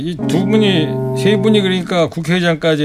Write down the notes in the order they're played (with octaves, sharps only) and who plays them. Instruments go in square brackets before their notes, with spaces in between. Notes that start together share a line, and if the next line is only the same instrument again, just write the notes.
[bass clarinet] C3 [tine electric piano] G#3 A#3 C#4